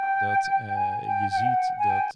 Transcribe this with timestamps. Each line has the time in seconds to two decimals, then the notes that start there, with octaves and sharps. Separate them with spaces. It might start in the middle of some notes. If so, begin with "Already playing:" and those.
Already playing: G5
0.75 G#5
1.06 G5
1.31 G5
1.37 F#5
1.79 G#5
1.90 G5